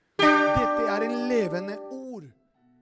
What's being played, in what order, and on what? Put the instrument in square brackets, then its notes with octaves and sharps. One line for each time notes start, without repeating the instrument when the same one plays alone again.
[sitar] D4 G4